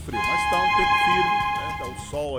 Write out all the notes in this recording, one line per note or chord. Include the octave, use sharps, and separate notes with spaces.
G#5 C6